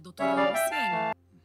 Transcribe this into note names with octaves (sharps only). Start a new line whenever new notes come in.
C#3 G3 C#4 C#5 E5
D5 F5
E5 G5
F5 A5
E3 A3